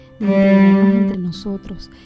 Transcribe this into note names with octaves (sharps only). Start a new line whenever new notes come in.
G3